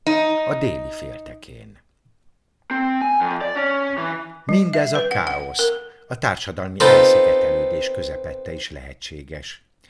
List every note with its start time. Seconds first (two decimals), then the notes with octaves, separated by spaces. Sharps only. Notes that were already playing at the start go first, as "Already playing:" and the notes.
0.07 D#4
2.71 C4
3.02 G#5
3.21 F2
3.41 D5
3.56 C#4
3.98 E3
4.49 G3
4.73 E5
4.95 B4
5.11 F#5
5.27 F#5
5.59 A#4
6.80 B3 C4 D#4 F4 A4